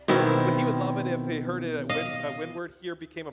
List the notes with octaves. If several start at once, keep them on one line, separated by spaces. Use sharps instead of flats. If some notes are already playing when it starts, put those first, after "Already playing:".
B2 D#3 C4 E4
D#5 F5